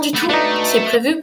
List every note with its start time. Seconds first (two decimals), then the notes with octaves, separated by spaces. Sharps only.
0.15 A3 B3
0.29 B2 A3 D4 D#4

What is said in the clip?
du tout qui est prévu